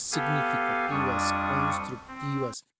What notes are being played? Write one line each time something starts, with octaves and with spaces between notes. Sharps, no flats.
B3 G4 A4 F5 G#5
F2 G3 D4 C#6 D#6
C4